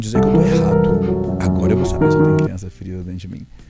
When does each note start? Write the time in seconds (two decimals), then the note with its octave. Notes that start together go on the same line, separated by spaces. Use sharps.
0.15 C2 A4
0.34 E3 A#4
0.52 E3 B4
0.71 C2 A#4
0.89 F#2 A4
1.08 F#3
1.27 F#2
1.45 F#2
1.64 F#3
1.82 F#3
2.01 D#3 A#4
2.20 D#3